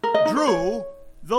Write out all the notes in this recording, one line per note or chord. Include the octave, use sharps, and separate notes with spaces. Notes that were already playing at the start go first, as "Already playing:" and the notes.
A#4
D#5
D#4
C5
C#5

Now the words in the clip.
drew the